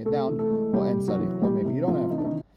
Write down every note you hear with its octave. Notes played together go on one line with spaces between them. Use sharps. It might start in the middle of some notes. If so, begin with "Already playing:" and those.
C3 A3 A4
E3
A3 A4
G#3
C3 G3 G4
C3
F#3 F#4
E3
G3 G#3 G4
C3
C3 F3 F4
E3 D#4
D4
D#3 D#4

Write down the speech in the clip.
it down, or en tzarich, or maybe you don't have to.